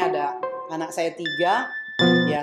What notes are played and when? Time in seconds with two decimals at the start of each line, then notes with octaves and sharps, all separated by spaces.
0.02 F#4
0.43 C5
1.26 A6
1.99 B2 F3 B3 A6